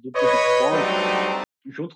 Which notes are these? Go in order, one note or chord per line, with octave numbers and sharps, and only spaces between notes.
B4 C#5 D#5
F#3 G3 A3 C4 D4 D#4